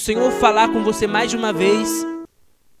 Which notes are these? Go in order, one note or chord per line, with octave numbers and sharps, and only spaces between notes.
D#3 F#3 C#4 G#4
F#3 A3 C#4 E4
E3 G#3 B3 F#4
D#3 A3 C#4 E4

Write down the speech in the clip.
Senhor falar com você mais de uma vez,